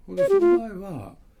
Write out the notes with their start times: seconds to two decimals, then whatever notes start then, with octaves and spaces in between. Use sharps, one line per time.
0.18 C#5
0.29 G4
0.40 F4